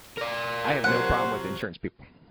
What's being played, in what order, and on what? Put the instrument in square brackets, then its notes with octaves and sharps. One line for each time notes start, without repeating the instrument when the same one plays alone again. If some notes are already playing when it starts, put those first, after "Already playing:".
[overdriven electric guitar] A#4 D5
[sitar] C3 F3 F#3 [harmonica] C5 [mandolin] F#5